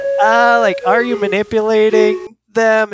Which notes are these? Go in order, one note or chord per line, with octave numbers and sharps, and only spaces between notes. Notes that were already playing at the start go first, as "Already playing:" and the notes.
Already playing: C#5
B4
G4
G#4
F#4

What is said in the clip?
uh like are you manipulating them?